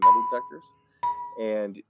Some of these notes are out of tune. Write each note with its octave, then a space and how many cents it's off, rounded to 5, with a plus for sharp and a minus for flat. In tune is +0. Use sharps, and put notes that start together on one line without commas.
B5 +5
B5 -30